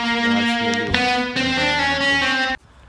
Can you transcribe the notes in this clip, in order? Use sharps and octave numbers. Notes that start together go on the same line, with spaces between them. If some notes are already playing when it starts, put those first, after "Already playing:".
Already playing: A#3
B3
C4
D4
C#4
C#4
C4